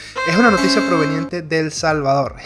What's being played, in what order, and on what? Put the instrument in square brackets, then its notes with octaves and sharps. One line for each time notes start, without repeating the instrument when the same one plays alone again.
[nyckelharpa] C5
[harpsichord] C#4 E5 C#6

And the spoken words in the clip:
Es una noticia proveniente del Salvador.